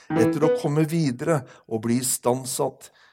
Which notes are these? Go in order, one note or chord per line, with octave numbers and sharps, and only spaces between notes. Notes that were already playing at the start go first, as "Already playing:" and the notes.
D#3
E3
B3